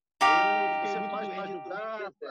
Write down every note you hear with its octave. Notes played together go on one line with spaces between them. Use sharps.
D#4 G4 F5